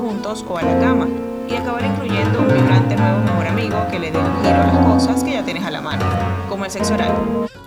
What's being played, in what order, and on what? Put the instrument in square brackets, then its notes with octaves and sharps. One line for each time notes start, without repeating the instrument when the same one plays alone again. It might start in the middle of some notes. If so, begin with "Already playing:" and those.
Already playing: [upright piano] A3 B3
[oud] F2 [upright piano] A#3 C4
[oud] F2
G2
G#2
A2
G#2
[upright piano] C4 D4
[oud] C3
B2
A#2
A2
G2
G#2
F2
E2
[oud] F#2 [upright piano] B3 C#4
[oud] F2
E2
[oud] F2 [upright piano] C#4 D#4
[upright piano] B3 C#4
[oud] G2
F#2
F2
F#2
[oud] F2 [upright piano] G#3 A#3
[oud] F2
[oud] E2 [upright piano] G#3 A#3